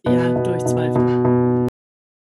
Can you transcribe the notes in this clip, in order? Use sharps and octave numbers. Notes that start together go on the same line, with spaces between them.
B2 B3
B2
B2
B2
B2